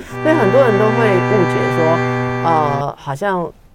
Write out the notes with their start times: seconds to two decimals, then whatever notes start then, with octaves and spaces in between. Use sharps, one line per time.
0.12 B2 G4